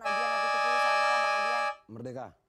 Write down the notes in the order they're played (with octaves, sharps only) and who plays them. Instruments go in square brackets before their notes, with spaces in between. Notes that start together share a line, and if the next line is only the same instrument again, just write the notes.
[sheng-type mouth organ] D5 D#5 G#5 E6